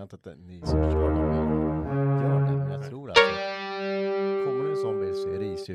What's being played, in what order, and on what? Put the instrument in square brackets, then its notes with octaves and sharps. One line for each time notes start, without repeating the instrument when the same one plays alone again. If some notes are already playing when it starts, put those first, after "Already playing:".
[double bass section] D#2
C#3
[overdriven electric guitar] G4 D5 [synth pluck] A#4 C#5